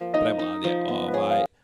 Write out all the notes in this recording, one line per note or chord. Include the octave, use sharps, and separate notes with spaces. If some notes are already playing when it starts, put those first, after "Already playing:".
Already playing: F3 A#3 A#4
D#4 D#5
D#4
F3
B3
B4
G#4 C#5
F5